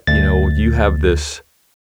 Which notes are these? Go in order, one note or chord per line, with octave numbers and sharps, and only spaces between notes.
D2 A6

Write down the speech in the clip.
you know, you have this